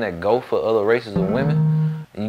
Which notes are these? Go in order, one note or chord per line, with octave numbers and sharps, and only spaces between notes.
F3
F#3
A3
C3
D#3